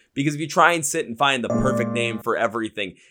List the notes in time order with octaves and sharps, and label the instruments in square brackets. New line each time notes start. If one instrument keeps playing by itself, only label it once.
[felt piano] A#2 G#3 [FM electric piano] D5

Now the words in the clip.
Because if you try and sit and find the perfect name for everything,